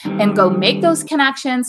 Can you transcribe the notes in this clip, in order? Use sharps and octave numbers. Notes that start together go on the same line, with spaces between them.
G2 D#3 E3 G3 A3 C4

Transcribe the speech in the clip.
and go make those connections.